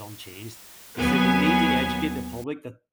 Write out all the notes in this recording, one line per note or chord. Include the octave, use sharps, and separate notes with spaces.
D#2 F#3 B3 G#5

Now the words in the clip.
unchanged. He said we need to educate the public that